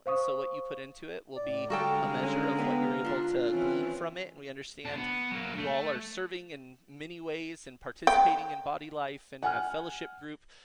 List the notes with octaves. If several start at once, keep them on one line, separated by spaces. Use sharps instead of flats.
C5 F5 C#6 D#6
A2 D5
D3 G3 G#3 F#4 A4 F5 G5 A#5
C#4
B3 G4
G#2 D4 F4
E3 C4 C#4
D2 D4
B3
F#3 A#3
A3
G5
F#5 G#5 F6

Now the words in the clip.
And so, what you put into it will be a measure of what you're able to glean from it. And we understand you all are serving in many ways and participating in body life and have fellowship group